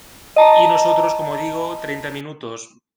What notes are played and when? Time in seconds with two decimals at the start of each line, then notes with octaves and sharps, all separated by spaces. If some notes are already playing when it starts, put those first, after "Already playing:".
0.36 D#5 A5 A#5